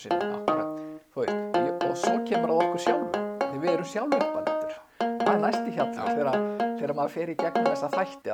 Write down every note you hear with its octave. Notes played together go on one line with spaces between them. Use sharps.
F3
G#3
D#3
G#3
F3
F3
G#3
A#3
A#3
F3
F3
G#3
C#4
C#4
C#4
D#4
D#4
A#3
A#3
G#3
A#3
A#3
A#3
G#3
A#3
C#4
A#3
C#4
C#4